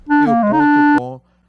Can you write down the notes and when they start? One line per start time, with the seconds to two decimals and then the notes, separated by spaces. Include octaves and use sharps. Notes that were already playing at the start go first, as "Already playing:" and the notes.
0.09 D4
0.26 A#3
0.43 G#3
0.52 D#4
0.60 D4